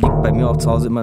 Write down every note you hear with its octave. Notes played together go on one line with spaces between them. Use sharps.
D1 D#2